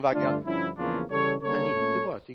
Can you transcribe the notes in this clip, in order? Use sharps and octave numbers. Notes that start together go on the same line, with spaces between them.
G2 D3 A3 D4 F4
G2 D3 F3 C#4 E4
E2 C#3 F3 A#3 C#4 D4 F4
C#3 E3 G3 A4 C#5
C#3 G3 A#3 C#4 A4 C#5
A#2 A3 C#4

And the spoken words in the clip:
vaggan men inte bara till